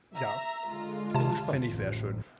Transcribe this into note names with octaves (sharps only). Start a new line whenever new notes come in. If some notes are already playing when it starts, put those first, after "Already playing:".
E5 A#5
D3 G#3 F4
C3 A5
A1 F2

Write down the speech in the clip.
ja, ich bin gespannt. Finde ich sehr schön.